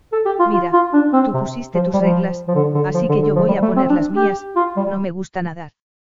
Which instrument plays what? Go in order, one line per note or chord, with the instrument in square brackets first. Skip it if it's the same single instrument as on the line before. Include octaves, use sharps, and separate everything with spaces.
[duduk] A4
G4
F4
F4
F4
D4
C4
C3
F3
G3
F3
F3
D3
D3
F3
D3
D3
F3
G3
A3
C4
D4
G4
F4
G3